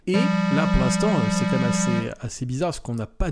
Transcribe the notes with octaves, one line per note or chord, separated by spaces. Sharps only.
F3 G3